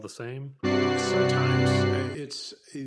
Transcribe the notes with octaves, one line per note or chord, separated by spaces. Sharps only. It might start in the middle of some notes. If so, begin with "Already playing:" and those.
G2 C3 F#4 D5 F#6 C7